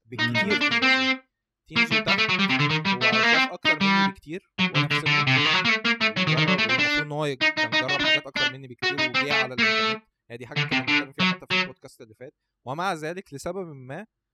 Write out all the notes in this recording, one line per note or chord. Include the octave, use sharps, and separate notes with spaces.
D#4
D#4
D4
D4
A#3
C4
A#3
A3
G3
A3
F#3
G3
C3
D3
D#3
G3
A3
A3
A#3
C4
D#4
G3
F#3
D3
D3
D3
C3
D3
D#3
F#3
A#3
A3
A#3
A3
F#3
D#3
D#3
F#3
A3
C4
D4
D#4
D#4
D#4
F#4
D4
D#4
D4
F#4
D#4
C4
A3
A#3
A3
D3
C3
D3
F#3
F#3